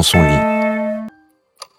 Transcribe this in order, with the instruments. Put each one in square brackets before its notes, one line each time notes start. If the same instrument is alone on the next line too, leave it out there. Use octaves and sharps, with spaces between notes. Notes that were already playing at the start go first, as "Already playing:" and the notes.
[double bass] A3 [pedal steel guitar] A4 [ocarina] D#5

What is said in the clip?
son lit.